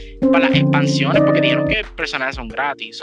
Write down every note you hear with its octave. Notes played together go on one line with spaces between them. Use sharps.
C4 C#4 C5
D3 F3
D#4 D5 D#5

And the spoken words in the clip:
para las expansiones porque dijeron que personajes son gratis.